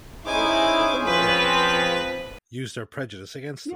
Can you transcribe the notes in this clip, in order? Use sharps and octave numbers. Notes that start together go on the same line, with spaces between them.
C#4 D#4 E4 G#4 C5 G#5 D6
F3 C4 B4